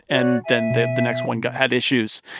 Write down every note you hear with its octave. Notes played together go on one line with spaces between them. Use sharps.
F#4 C#5 D5
E5 G#5
B2